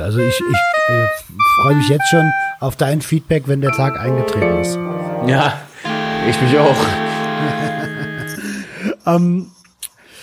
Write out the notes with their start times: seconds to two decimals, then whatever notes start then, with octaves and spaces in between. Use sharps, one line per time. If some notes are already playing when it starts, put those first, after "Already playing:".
0.18 C5
0.40 F4
0.54 F5
0.74 D#5
1.40 D6
1.70 D4
2.00 G5
3.67 A3 E4 E6 D7
4.05 G#3 A3 G#4 C5
4.41 F3 D5 C#7
4.86 G2 D#3
5.85 D#3 A3 F4 G4 G#4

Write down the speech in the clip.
Also ich, ich äh, freue mich jetzt schon auf dein Feedback, wenn der Tag eingetreten ist. Ja, ich mich auch. ähm,